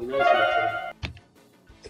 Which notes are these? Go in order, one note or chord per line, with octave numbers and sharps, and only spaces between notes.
C#5
F5
D#5
F#5
F5